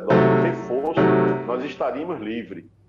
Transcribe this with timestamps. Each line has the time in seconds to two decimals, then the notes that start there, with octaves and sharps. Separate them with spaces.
0.10 C3 D#3 F#3 A3
0.97 C3 D#3 F#3 A3